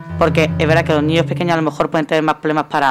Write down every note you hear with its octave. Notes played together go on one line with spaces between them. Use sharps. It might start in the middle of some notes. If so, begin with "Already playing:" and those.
Already playing: E3
F2
C#3
F2
C#3
D3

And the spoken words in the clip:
Porque es verdad que los niños pequeños a lo mejor pueden tener más problemas para